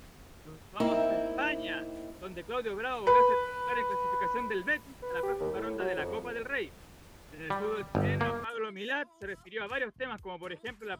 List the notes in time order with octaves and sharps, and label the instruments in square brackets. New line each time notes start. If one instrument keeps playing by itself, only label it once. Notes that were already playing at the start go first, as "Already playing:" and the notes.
[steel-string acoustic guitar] A#3 C4 D#4 E4
[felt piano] B4
[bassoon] B4
G4
D#2
A2
F#3
F2
[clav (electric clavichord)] G3
G1
A#3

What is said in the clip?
Vamos a España, donde Claudio Bravo volvió a ser titular en clasificación del Betis a la próxima ronda de la Copa del Rey. En el fútbol chileno, Pablo Milat se refirió a varios temas, como por ejemplo la